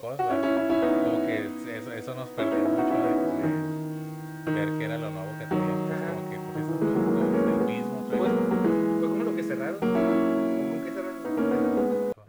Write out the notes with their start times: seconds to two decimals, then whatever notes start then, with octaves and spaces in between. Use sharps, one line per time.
0.19 F#4
0.30 C#4 E4
0.43 C#4 E4
0.56 C#4 E4
0.70 C#4 E4
0.82 B3 D#4
2.38 C#4 E4
2.51 B3 D#4
2.65 C#4 E4
2.78 D#4 F#4
2.90 C#4 E4
3.03 B3 D#4
3.17 E3
3.29 E3
3.43 D#3
4.47 D#3
5.51 D#3 F#3
6.55 D#3
6.68 E3
6.81 E3 G#3
6.94 F#3 A#3
7.07 F#3 A#3
7.21 G#3 B3
7.33 A#3 C#4
7.46 G#3 B3
7.60 G#3 B3
8.12 G#3 B3
8.25 F#3 A#3
8.51 F#3 A#3
8.64 E3 G#3
9.82 F#3 A#3
9.95 C#4 E4
10.08 C#4 E4
11.24 B3 D#4
11.37 A#3 C#4
11.51 B3 D#4
11.64 B3 D#4
11.77 G#3 B3
11.92 B3